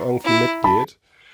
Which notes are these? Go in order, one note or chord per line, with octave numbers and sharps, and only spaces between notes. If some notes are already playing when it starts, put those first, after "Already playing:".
Already playing: A#5
E4
A5 B5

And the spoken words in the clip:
irgendwie mitgeht.